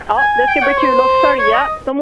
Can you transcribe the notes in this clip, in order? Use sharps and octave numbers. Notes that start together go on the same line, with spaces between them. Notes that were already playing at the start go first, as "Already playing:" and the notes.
G#5
G#5
G5
C#5
C5
C#5
D#5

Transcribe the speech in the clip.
ja, det ska bli kul att följa de